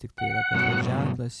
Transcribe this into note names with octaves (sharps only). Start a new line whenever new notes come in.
F#5
G2 B2 F#3